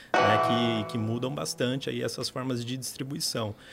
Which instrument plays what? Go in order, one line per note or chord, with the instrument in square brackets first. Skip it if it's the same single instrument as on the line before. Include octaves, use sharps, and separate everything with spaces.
[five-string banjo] E3 F#3 F#4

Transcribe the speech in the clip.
né, que, que mudam bastante aí essas formas de distribuição.